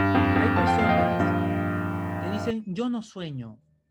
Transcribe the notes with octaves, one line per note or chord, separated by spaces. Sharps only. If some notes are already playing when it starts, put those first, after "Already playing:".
Already playing: G2
F2
F2
F3 A5
G5
A#2 F5
D#5 G5
F3
G2